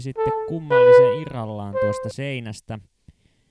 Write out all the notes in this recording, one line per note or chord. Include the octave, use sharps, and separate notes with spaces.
A4
B4
C5